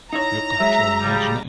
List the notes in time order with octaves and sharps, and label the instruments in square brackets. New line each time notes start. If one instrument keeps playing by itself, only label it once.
[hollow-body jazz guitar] D#4 E4 C#5 [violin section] A#5
[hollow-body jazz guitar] F#3 G#3 [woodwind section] E5
[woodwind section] C#3 G3